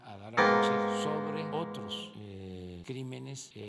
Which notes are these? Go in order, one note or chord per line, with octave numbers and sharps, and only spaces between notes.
G#2 A#3 B3 G5